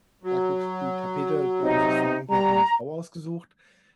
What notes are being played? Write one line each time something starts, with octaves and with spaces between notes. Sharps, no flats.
F#3
C3 D#4
G3 A#5